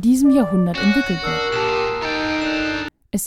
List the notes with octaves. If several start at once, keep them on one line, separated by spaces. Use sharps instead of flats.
D5
C#4 F#4 F#6 A#6
D4 A#4 E6 F6 C7
A#2 G4 A5 D#6 E7
D#4 A4 G5 A#5
D4 F#6 E7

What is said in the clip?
diesem Jahrhundert entwickelt werden. Es